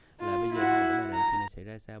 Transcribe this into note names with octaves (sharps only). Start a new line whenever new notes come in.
F4
E4 F#4
A#5